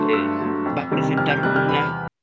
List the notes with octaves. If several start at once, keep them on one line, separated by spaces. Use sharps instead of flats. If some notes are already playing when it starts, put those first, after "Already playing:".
Already playing: D3 F#3 A3 C6 C#6
G2 E6
D3 F#3 A3
F2
C3 D#3 G3
F2 F6
G6
C3 D#3 G3 F#6
F6
E2 B5